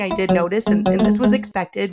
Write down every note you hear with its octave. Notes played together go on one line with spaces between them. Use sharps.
E4
F#3
G#3
F#3
A3
G#3
G#3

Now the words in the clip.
I did notice, and, and this was expected,